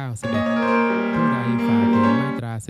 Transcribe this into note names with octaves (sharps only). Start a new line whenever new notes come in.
A#2 C#5
D#5
A#2 C#5
A#4
C5
A#3 A#4
G3
A#2 C5
A#2
A#3
G3
C5
C#4 C#5